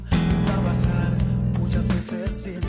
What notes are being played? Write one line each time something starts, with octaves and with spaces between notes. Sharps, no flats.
E1 B1 E3 G#3